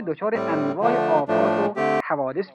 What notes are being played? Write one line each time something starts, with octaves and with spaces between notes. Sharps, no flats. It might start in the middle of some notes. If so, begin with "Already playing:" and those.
A2 G3 C4
D3 F3 A3 D4
A2 F3 A3 D4
D3 A3 C4 G4